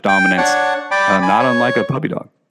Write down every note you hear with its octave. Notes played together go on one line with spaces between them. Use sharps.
G5
D4 C#5 F#5
D5 G5 B5 D6
G#5 B5
C#5